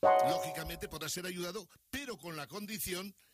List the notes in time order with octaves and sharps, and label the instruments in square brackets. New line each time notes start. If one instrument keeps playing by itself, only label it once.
[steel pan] C#5 D#5 F#5 A5 C6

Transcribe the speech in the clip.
lógicamente podrá ser ayudado, pero con la condición